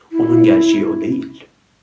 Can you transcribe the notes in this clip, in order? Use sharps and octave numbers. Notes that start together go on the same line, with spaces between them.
E4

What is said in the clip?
Onun gerçeği o değil.